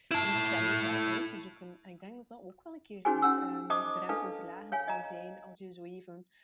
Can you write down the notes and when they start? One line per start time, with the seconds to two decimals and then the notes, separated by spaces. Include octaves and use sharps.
0.11 E4 A5
3.05 C#4 D#4 F#4 G#4 C5 G#5
3.22 C#4 F#5 E6
3.70 C5 D#5 A5 D6 D#6
4.09 D4 A4 B4 F5 A5
4.72 C#5 F5 G#5
4.88 D#5 A#5